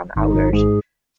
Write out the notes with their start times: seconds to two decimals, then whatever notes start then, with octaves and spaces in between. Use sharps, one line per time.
0.16 G#1 D#4
0.35 G#1
0.53 G#2 G#4